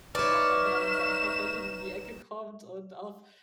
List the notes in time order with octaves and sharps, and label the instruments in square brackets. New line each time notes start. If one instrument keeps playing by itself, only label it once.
[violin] D#4 E7 [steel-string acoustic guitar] B4 C#5 [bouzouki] D5 [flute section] E5 C#6 F6